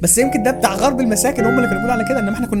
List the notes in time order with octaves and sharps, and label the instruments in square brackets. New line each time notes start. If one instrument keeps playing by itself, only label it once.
[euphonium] F2 [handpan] D3 [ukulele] B4 F#5
[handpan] C#3 F#3 G3 [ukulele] G4 [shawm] F5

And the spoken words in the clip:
بس يمكن ده بتاع غرب المساكن هم اللي كانوا بيقولوا على كده إنما إحنا كنا